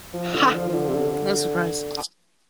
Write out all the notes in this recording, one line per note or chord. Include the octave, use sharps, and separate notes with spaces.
F3
D3
D3
F3
F3
D3
C3
D3